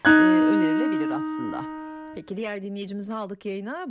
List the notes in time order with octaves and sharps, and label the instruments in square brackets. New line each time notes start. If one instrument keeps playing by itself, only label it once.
[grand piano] D#4 F#6 G#6